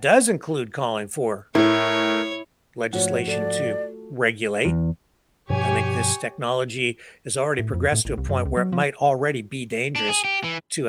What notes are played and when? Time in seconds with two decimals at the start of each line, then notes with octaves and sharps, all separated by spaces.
1.55 A2 A3 E4 A#4 C#5
2.93 G#2 F3 A3 F4 F#4 C#5 F#5
3.28 A4 D5
4.65 E2
5.50 G2 B2 F3 G4 C#5 G#5
7.59 A2
7.74 F2
7.92 A2
8.05 A1
8.18 C2
8.29 F#2
8.46 C#2
8.57 F#3
8.73 F3
9.96 D4
10.09 G#4
10.24 G4
10.44 E3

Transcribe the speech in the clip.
does include calling for legislation to regulate. I think this technology has already progressed to a point where it might already be dangerous to